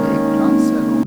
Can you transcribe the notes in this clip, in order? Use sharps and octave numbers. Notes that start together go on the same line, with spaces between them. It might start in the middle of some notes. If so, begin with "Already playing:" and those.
Already playing: D#3 G#3 A#3 C#4
D#4
C#4
C4
A#3